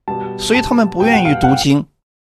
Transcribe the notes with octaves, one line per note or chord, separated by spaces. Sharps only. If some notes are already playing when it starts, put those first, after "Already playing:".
B2 G3 A5
A5
B2 G3 G5
F#5
F5
F#5
G5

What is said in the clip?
所以他们不愿意读经，